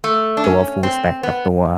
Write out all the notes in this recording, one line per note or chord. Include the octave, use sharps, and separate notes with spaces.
A3
D4
C#4
C4
B3